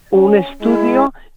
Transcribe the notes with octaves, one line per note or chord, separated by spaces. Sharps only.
C#4
G#3 E4